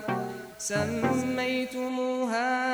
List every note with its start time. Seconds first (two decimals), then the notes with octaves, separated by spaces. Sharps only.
0.08 C3 G3 A#3 F#4 G4
0.75 F#2 D3
1.02 G2 C#3 F3 A#3 C4 G4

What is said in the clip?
سميتموها